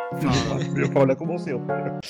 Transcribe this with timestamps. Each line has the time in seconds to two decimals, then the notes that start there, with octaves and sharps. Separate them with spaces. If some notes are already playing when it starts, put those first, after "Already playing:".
Already playing: B4 F5 A5 C#6
0.11 C#3 F3
1.24 F3 G#3
1.46 D3 F#3
1.69 A4 C#5 F5 G#5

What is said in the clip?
enfin, Mais enfin, on l'a commencé en tout cas.